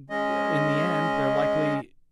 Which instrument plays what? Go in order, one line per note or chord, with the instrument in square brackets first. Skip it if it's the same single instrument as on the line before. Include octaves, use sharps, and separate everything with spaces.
[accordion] G#3 C#4 D#5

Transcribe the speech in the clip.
in the end they're likely